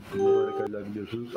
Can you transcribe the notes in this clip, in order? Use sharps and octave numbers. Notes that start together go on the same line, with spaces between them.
G4
G5
D#4